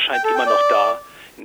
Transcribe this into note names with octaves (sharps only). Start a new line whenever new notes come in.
G5
A4
G5
D5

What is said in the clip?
scheint immer noch da in